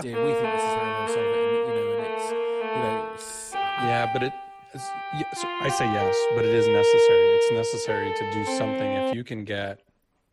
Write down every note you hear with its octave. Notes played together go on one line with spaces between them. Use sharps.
A#3
A3
A#3
A#3
A3
A#3
A3
G4
G4
F4
G4
A#4
A4
C4